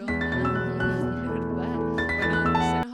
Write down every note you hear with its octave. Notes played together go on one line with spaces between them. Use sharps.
E2 B6
A6
B2 F#3 A6
E6
E2 F#6
B2 F#3 F#6
E2
E3 A3
E2
E3 A3
E2 A6
B6
E3 A3 A6
F#6
E2 E6
A5
F#5